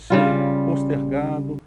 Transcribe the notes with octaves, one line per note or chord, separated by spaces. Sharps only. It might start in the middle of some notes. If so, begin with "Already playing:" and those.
C#3 G3 F4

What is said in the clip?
ser postergado.